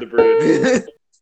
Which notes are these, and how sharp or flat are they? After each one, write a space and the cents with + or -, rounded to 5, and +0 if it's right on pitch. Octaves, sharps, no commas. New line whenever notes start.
A#4 -45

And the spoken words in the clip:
the brood.